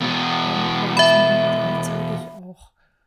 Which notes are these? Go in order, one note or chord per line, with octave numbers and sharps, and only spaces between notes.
E2 B2
E5 B5